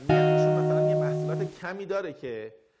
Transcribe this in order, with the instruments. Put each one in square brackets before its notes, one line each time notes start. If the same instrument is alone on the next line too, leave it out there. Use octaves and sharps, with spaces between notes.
[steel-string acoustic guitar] D#3 D#4 F#4 D#5 F5 G#5